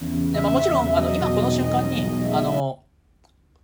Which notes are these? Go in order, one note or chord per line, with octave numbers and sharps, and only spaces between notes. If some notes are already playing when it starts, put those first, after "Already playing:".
Already playing: E2 C#3
C#3
C#3 E5
E2
E1
F#3 D#5
B2
B1
B1 D#5
B1
B1
G#3 E5